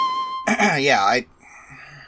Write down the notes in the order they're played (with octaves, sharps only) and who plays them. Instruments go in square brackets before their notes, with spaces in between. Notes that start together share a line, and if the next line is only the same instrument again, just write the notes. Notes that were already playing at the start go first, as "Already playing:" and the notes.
Already playing: [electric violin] C6